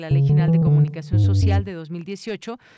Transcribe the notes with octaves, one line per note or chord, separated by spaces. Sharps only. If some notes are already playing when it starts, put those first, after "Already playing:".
C#3
D3
D#3
E3
D#3
D3
G#2
G2
F#2